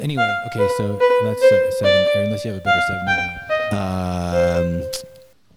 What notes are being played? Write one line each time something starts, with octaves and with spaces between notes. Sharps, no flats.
F5
B4
B4
C5
D5
F5
G5
D#5
C5